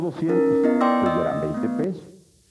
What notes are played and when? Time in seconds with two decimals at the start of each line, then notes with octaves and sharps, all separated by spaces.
0.28 C#4 D#4 A#4
0.64 B3 E4 D#5
0.80 D5 G5 C6 D6 E6 A#6
1.06 D#5 E6
1.54 A3 B3